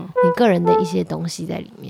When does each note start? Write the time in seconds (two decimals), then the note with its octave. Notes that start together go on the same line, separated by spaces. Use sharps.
0.17 B4
0.66 A4